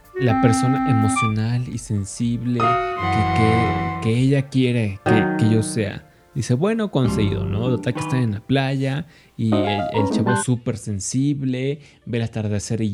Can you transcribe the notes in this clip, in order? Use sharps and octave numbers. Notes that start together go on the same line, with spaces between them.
F#4
C4
D6
F#4 F5 D#6
F#2 E3 F#5 C6
D#3 F#3 D#5
D1 F3 G3 G#3 C#4
G1
D4
D#3 B4
D4 D#4 F#4 C5 D#5 E5
F5 G#5
D#5 F5
C#4 B4 A#5
G#3 A3 B3 C4 D#4 E4
G3 A5 C6 F#6 G6